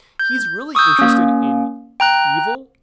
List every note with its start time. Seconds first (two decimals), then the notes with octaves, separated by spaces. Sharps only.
0.19 G6
0.75 C#6 D#6 E6 G6
0.99 A#3 C#4
2.00 G5 A#5 F#6